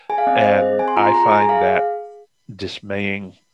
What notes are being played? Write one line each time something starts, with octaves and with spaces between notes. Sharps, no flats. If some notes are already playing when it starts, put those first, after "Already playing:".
G#4 G#5
F5
C4 D#5
C5
C4 D#5
G#4
C4 G#5
C6
F4 A#5
C6
G#4 A#5
G#4 G#5
G#4 F5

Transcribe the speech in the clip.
And I find that dismaying.